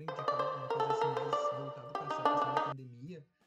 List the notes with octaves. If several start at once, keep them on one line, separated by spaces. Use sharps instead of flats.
C5
D#5
D5
C5
A#4
A4
A4
A#4
C5
D5
G4
D#4
D4
D4
D#4